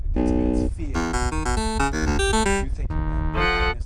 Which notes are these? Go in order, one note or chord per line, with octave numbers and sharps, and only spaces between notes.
B1
E2
B2
D#3
B2
A3
C#3
D#2
D2
G4
A3
G3
D#2
F3 A4 F#5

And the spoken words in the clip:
experience fear because you're thinking that happiness